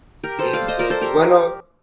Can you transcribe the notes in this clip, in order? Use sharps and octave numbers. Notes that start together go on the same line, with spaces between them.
G4 A#4
A4 C5
D5 F5
C5 D#5
A#4 D5
A4 C5
G4 A#4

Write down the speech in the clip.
Este, pues bueno,